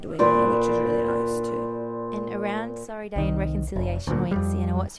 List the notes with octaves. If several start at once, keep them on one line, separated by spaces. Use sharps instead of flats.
A#2 B4 C5 D5
C2 D#3
F1
D2 A#2
F2 G3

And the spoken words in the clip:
doing here, which is really nice too. And around Sorry Day and Reconciliation Week, Sienna, what's